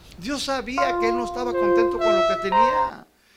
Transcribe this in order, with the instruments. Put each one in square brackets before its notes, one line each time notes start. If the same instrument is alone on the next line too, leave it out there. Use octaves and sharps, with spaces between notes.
[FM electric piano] F4
[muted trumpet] C5
E5
[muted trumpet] C5 [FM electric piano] A#5